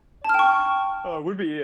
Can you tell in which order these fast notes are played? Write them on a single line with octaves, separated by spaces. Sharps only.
A5 F6 G5 C#6